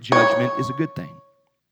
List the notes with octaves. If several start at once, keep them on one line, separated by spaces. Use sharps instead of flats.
C#5